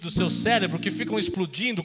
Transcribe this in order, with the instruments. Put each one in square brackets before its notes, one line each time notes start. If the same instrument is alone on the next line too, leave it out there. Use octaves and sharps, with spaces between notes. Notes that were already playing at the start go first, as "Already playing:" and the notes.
[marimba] G#3
[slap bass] A#2 F3 A#3 D4 [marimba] A3
[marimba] C#4
D#4
E4
F4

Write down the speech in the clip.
do seu cérebro que ficam explodindo